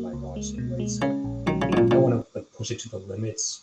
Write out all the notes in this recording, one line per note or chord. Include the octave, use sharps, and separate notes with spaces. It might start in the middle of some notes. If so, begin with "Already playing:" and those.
Already playing: A#3
C#2
G#3
B2
G#3
C#3 C#4
A#1
D#3 F#3
C#3
G#2 F#3
A#2
A#2 C#4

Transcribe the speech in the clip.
my rods anyway, so I don't want to like, push it to the limits.